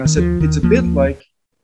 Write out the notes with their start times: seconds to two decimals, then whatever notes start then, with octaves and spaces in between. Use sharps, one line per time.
0.05 D#3
0.17 D#2 F3
0.40 D#2 D#3
0.63 D#2 F3 A#3
0.86 D#2